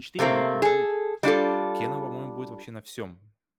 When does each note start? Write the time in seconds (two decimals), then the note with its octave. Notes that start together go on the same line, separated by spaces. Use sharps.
0.19 C3 A3 A#3 C4
0.62 G#4 A4
1.23 G3 D4 F4 A4